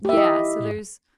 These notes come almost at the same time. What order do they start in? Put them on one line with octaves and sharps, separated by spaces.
G4 E5 E4 D#5